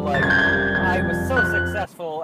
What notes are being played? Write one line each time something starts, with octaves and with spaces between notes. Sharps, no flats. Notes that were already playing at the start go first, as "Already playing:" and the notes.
Already playing: F2 G3
F#1 A6
G#6
G6
G#6
G3
F2 G#6
F2
F2 F#6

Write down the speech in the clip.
Like, I was so successful